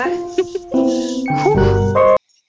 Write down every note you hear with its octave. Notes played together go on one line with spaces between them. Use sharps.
F4
B3 C4 E4 B4
D3 G5 C#7
G1 B2 G3 F#4 A#4 F#6
C5 D#5 C6 C#6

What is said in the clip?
her. Huh.